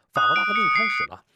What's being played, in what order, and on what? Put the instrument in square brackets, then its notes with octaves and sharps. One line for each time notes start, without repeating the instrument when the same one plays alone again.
[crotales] D#6 F#6
D7
C#7
C7